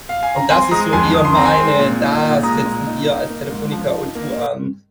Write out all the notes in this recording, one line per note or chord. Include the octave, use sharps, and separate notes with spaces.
F5
G#5
A#5
C4 G#5 C6
G#3 A#5 D#6
F2 G#5 C6
D#3 D#6
C6
C4 A#5
G#5 C6
G#3
A#2
D#4
A#2
G#3 A#5 D#6
A#2
D#4
D#4
A#3
G#2
F3
D#4
A#3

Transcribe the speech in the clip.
Und das ist so eher meine, da setzen wir als Telefonica O2 an.